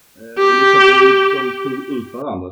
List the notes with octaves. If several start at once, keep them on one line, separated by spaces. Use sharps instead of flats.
G4